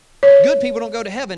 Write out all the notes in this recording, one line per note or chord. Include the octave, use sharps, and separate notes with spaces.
C#5